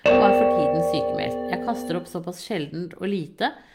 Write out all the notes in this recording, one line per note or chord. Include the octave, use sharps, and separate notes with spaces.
E2 A#4 C5 D5 G5 C#6 E7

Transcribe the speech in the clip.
og er for tiden sykemeldt. Jeg kaster opp såpass sjeldent og lite